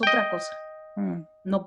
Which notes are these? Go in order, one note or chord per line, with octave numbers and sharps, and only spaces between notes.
D#5 G5